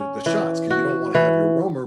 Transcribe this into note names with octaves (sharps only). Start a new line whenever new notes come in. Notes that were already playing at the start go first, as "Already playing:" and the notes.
Already playing: C#4
E3
F#4
E3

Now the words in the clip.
the shots because you don't want to have your roamer